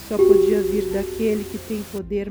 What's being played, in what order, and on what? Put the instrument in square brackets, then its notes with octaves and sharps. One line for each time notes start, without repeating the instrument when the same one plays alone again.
[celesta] F#4 G4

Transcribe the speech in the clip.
só podia vir daquele que tem poder